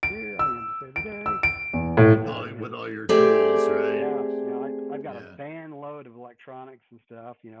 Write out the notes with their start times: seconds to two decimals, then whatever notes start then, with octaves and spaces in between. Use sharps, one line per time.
0.03 D7
0.39 E6
0.96 D7
1.26 E6
1.43 D7
1.73 E2
1.97 A2
3.09 A3 C4 G4 G#4 D5